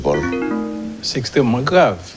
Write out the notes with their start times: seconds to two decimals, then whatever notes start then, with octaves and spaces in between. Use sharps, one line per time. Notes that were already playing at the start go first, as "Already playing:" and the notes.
0.14 F4
0.23 C4
0.32 A#4
0.42 D#4
0.51 A3